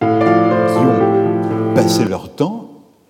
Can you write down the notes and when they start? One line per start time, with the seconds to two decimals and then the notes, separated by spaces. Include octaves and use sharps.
0.01 A2 F5
0.21 D5
0.26 F3 F5
0.51 A2 C5
0.76 F3 A4
1.00 A2 G4
1.25 F3
1.51 A2
1.75 F3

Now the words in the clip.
qui ont passer leur temps